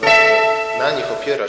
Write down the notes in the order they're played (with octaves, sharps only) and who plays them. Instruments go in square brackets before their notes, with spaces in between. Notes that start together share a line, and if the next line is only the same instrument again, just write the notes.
[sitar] A4 E5